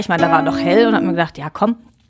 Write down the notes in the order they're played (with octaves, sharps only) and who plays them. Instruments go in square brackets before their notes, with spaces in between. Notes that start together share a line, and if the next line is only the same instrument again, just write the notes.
[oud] C#4 E4 E5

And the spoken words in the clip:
Ich meine, da war noch hell und hab mir gedacht, ja komm,